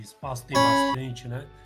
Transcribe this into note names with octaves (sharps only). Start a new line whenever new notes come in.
C#4 B5